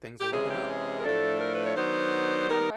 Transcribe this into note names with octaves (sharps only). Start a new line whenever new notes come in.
G4
C3 E3 G#3 C#4 G#4
G4
G#4
A#4
A2 F3 A3 D4 A4
A#4
B4
C#5
D#3 F#3 B3 D4 C5
D#3 G3 B3 A#4